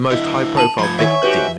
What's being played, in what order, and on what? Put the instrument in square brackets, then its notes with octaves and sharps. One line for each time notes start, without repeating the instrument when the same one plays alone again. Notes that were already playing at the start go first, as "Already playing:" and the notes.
[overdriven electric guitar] D3 E4 [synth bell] D#5
[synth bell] A5 D#7 F#7
[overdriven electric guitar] F3 A3 [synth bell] B5 G#6
[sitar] D#3 C#5 [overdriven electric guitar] E5
[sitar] G#2 F#4 G4 [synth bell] B4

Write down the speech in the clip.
most high profile victim,